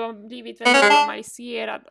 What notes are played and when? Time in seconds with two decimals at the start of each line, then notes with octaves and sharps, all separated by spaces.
0.66 B3
0.74 C#4
0.82 G#3
0.90 D4